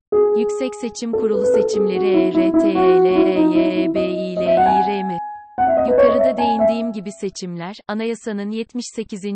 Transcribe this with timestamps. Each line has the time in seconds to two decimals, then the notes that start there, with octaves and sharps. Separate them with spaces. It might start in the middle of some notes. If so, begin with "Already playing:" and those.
0.12 G#4
1.13 A4
1.33 B4
1.44 B4
1.54 A4
1.74 G#4
1.94 F#4
2.14 E4
2.34 E4
2.54 E4
2.75 F#4
3.09 F#4
3.16 E4
3.35 D#4
3.55 E4
3.76 E4
3.96 D#5
4.37 D#5
4.46 E5
4.57 F#5
4.66 G#5
5.58 F#5
5.67 E5
5.77 D#5
5.88 B4
5.98 C#5
6.08 D#5
6.18 E5
6.38 G#5
6.59 E5